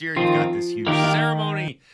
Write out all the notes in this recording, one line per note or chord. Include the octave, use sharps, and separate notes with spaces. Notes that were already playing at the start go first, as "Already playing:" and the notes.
D#3 F3 C4 F4
D#3 A#3 G4 A#4
D#3